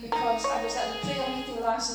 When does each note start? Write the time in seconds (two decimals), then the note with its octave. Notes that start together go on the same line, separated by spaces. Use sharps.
0.12 D#4 A#4
0.44 C#5
0.78 G#4